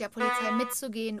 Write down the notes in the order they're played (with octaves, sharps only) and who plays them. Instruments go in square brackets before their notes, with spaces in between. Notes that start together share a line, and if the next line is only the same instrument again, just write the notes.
[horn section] B3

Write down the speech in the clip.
der Polizei mitzugehen,